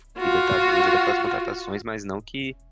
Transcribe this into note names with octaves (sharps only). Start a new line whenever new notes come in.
F4 F#4